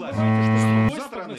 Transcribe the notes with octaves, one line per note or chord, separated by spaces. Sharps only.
A2